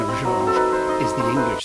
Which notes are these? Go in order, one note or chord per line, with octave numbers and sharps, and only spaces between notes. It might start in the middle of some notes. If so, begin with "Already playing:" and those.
Already playing: G3 E4 D#5
C4
F#3
C4
A4
D#4 B4
D#4 C5
D#4 D#5
D#4
C4 C5
A3 B4